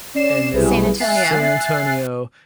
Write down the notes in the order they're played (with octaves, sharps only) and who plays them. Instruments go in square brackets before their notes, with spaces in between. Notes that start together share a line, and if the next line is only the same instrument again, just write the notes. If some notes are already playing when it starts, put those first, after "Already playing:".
[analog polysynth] C#4 D5 C7 E7
B1 G3 E4 G#4 B4
E5 G#5 F#6 A6 C7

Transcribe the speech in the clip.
and now San Antonio. San Antonio.